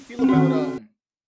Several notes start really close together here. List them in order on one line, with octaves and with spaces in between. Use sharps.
C4 C#4 F#4 D#3